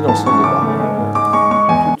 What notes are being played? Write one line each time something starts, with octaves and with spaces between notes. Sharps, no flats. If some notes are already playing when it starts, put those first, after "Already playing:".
Already playing: G#2
E3 A5
F#2 C#6
C#3 D6
A3
G#3
G#2
G#3 D6
G#3 C#6
G#3 C#6
E2 G#5